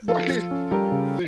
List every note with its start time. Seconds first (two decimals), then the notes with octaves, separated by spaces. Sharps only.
0.08 F3 F4 A4
0.30 F3
0.51 C#4
0.71 G3 G4 A#4
0.92 C#3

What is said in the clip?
bon, c'est